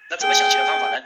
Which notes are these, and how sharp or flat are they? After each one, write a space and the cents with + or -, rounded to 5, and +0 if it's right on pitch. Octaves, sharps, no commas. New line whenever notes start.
G#4 +0 G5 -15